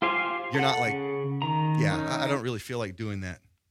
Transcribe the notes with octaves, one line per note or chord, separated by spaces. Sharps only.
F4 G4 C5 F5 G#5
A4 F#5
C#3
D#3 A#5
C#4 D#4